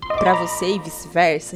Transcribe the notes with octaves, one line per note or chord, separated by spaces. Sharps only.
C6
D#5
D6
B5
A#5